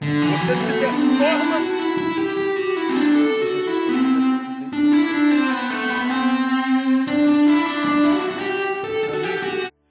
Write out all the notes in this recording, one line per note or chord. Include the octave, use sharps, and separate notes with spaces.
D3
E3
F#3
B3
A3
B3
D4
C4
D4
E4
F#4
E4
E4
G4
G4
F#4
E4
C4
D4
A4
F#4
E4
B3
C4
D4
E4
D4
C4
B3
A3
B3
C4
D4
D4
E4
D4
D4
E4
F#4
F#4
G4
A4
A4
F#4
G4
F#4